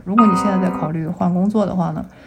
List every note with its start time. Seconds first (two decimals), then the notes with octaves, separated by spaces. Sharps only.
0.19 G3 B3 C4 A#5 D#6